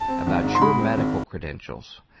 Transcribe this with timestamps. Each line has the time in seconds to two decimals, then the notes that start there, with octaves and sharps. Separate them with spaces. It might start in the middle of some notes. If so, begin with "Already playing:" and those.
Already playing: A5
0.08 C4
0.26 G#1
0.44 G#2
0.55 C6
0.62 G#3 B5
0.79 C4
0.97 G#1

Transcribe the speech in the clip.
about your medical credentials